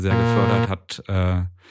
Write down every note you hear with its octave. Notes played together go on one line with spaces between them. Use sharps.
A#2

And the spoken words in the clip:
sehr gefördert hat, äh,